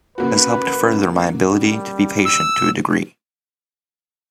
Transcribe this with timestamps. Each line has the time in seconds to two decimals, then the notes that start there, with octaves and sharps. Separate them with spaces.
0.18 C#3 A#3 F#4 B4
1.48 G3
2.26 E6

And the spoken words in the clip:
has helped further my ability to be patient to a degree.